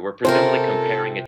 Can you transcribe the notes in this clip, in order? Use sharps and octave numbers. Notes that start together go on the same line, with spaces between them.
C3 C4 C#4 F4 A4 A#4 C5